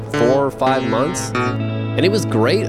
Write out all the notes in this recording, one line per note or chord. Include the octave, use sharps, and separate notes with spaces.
D3
C3
B2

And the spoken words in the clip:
four or five months, and it was great.